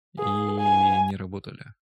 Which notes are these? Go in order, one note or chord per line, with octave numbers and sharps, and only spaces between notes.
G#4
G#5